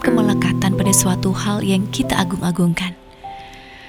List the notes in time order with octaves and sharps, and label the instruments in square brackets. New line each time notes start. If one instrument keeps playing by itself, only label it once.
[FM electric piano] B2 E3